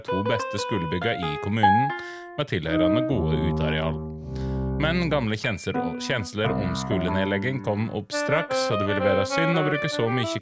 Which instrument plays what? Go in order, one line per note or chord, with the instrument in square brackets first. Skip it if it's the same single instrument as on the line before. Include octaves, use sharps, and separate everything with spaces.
[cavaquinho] B4
B4
C5
B4
F5
G#4
G#5
F4
[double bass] D#4
D#2
C2
[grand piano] D7
B3
C2
F#2
G2
[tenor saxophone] D4
D4
C4
D#5
D4
C4
C#4
F#3
D5
D4
G4
E4